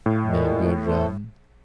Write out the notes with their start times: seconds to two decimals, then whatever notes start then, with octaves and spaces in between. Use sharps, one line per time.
0.06 A2 F5
0.27 A#2 G#3
0.87 A3 A4 C5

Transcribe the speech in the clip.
每个人